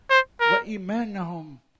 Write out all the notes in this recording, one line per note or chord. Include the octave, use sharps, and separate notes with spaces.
C5
A#4